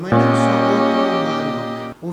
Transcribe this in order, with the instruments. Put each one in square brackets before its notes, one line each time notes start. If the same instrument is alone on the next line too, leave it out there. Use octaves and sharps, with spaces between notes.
[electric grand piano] A#2 [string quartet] A#3 G4 D#5 [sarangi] C#4